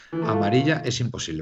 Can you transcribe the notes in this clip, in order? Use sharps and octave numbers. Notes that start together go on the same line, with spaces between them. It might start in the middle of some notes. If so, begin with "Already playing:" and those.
E3
A3
F4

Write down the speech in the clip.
amarilla es imposible.